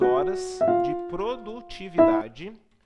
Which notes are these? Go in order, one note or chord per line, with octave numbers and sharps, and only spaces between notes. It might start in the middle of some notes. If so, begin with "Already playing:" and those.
F#4 F#5
E5
F4 F5
E4 E5